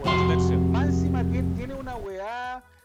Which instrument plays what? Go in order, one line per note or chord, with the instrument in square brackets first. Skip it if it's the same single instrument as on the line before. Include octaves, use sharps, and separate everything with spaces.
[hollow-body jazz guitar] C2 F2 F#4 F5 C6